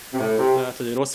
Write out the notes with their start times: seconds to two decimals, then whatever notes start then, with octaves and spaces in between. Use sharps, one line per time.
0.13 C3
0.20 A2
0.38 C3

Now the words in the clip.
Lehet, hogy egy rossz